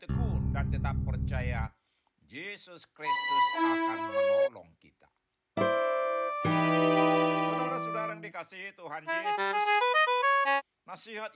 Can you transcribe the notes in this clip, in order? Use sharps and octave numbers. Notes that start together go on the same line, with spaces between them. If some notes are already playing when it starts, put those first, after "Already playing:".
D1 C2
B5
E4
C#5
E4 C5 D5
E3 D#4 G4 B4
E4
G#4
G3
G#4
G#4
B4
D#5
B4
C#5
C#4